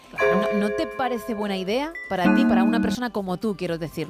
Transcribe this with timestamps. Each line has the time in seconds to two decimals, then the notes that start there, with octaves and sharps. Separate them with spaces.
0.18 G#4 C5 E5 C6 G#6 D7
1.95 B6
2.25 G3 A#3 D#4 F#6 D#7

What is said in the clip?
Claro. ¿No, no te parece buena idea para ti, para una persona como tú, quiero decir?